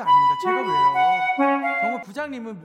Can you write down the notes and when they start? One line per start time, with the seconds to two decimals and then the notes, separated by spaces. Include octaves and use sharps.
0.05 B5
0.43 F#4
0.63 B5
0.93 F#5
1.37 C#4
1.62 F5